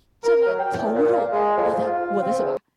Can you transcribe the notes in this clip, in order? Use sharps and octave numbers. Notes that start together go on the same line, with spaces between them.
A#4
F#3
G5
E2
A#2
A#3
G#3
F2
G#2
F4
C4
E2